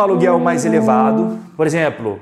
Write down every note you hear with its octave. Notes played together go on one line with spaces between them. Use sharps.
B3
A3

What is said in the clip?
aluguel mais elevado, por exemplo,